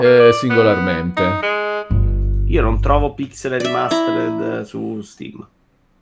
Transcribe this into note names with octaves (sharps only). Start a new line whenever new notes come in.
A#3
D5
B3
D#4
G#3
G1
D5 E5
E4 A#5